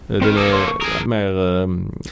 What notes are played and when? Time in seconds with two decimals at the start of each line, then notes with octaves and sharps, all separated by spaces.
0.22 D#3 C4 B4 F6
0.37 A#3 A4 D#6 E6
0.53 C#5 C6
0.67 C#6
0.81 G#4 A#4 D#6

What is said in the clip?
Eh, Den är mer, ehm,